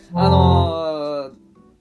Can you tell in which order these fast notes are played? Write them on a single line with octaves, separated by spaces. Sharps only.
F3 F2 C3